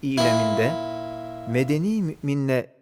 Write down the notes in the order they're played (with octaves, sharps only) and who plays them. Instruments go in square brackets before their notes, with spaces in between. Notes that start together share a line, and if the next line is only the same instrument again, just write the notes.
[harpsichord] A#2 E4